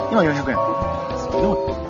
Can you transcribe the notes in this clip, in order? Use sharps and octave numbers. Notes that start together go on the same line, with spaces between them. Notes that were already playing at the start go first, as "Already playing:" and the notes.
Already playing: C#5 E5 A#5 C#6
C#5 E5 A#5 C#6
E4 G4 C#5 E5 A#5